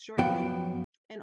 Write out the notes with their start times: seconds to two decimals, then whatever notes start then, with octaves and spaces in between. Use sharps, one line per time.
0.18 F#2 F3 B3 F#4 G5